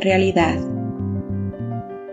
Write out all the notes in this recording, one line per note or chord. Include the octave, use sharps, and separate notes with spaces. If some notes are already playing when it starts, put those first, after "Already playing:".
G2
F2 C3 G3 C4 F4 C5
A2
G2
G2
A#2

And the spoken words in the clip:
realidad.